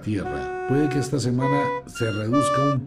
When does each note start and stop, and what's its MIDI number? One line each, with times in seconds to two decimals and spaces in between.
0.24 1.04 66
1.41 1.77 71
1.95 2.21 89
2.33 2.72 74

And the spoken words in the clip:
Tierra. Puede que esta semana se reduzca un